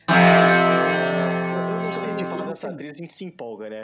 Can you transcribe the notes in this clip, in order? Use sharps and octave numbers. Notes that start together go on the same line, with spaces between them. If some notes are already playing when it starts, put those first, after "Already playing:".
F2 C3 E3